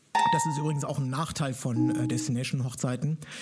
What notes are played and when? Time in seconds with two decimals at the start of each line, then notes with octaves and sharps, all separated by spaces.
0.15 A5 A#5
1.76 D#4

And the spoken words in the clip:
das ist übrigens auch ein Nachteil von äh, Destination-Hochzeiten.